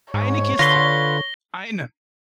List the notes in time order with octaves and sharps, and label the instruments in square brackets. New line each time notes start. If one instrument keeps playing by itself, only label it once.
[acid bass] G#2 [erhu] C#5
[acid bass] D3 [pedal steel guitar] F4 B4 C6 [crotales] A#6 G7